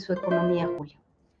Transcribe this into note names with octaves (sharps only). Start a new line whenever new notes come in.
C5
D5
D4 C5 E5
F4 A#4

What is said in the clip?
su economía, Julio.